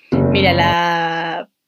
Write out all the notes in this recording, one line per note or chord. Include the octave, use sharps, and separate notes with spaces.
F#1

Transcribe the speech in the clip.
Mira, la,